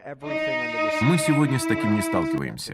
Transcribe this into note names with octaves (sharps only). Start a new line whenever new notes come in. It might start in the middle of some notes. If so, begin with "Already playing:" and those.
D#4
E4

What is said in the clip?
Мы сегодня с таким не сталкиваемся.